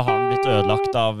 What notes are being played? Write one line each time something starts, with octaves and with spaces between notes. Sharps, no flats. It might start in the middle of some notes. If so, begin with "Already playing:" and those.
G4